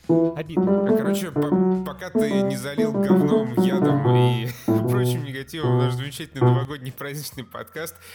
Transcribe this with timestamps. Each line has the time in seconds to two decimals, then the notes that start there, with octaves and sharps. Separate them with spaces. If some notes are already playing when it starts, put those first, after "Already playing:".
0.09 E3
0.57 F#3
0.67 G3
0.78 G3
0.89 A3
1.04 G3
1.36 D3
1.52 F#3
2.15 A3
2.31 G3
2.78 A3
2.94 G3
3.10 F#3
3.21 D3
3.31 A3
3.57 F#3
3.72 F#3
3.82 D3
3.89 C#3
4.04 B2
4.68 A2
4.84 B2
5.63 B2
6.41 B2